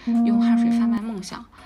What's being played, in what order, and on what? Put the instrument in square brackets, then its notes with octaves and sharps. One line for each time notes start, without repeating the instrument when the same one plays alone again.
[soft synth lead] A#3